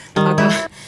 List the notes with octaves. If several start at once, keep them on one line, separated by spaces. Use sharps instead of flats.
D#3 G3
G#3 E4